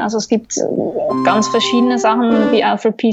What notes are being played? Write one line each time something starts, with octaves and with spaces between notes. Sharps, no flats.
C3 C6
G4
C#4 D4 B4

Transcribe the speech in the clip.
Also es gibt äh, ganz verschiedene Sachen. Die Alfred P.